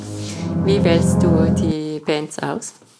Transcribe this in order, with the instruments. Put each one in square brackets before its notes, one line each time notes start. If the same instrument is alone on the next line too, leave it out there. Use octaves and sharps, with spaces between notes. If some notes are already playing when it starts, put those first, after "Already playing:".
Already playing: [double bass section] G#1 G#2
G1 F2 C3 E3
G#3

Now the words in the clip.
Wie wählst du die Bands aus?